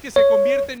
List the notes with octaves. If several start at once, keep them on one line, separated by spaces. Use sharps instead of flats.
C#5